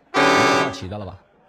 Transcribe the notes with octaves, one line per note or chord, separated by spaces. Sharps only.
D3 F#3 B3 C#4 E4 G4